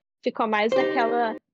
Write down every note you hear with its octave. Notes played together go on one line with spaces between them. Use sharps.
D#4 G4 C5